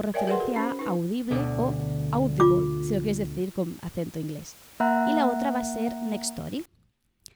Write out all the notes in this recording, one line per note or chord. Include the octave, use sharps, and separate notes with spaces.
A#4 C#5 D5 E5 G5 G#5
G#4 A#4 B4 F#5 C6
F#4 A4
C#4 C5
D#4 B4
D2 B2 D3
F4 D6
A#3 E5 F#5 A#5 F#6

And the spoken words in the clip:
referencia a Audible o Audible, si lo quieres decir con acento inglés. Y la otra va a ser Nextory.